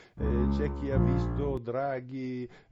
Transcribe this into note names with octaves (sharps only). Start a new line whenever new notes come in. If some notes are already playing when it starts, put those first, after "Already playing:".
C#2
A#1